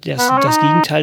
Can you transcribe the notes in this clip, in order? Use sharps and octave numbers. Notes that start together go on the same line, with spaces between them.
B3
C4
C#4
D#4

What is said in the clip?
das, das Gegenteil.